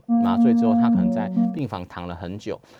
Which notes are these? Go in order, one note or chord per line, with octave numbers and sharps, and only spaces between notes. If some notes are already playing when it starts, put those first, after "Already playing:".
A#3
A#3
F#3
A#3